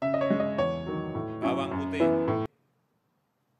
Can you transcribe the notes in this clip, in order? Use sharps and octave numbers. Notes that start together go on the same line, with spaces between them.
C#3 E5
D#5
C#5
G#3 C#4
D#5
E2 C#5
D#3 F#3
A2
F#3 C#4 E4
F#2
E3 B3 E4
A2